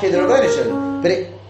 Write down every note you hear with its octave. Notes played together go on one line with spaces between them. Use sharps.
D4
A#4
C#4